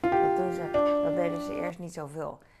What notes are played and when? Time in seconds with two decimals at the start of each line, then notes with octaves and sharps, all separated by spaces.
0.04 F4
0.12 G4
0.74 D4